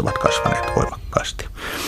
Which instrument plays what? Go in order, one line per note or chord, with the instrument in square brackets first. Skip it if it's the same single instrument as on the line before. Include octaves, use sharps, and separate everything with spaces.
[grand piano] C5 [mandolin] G#5
[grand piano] A#4 D5 [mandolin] D#5
[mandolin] F4
[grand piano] C5 [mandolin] G#5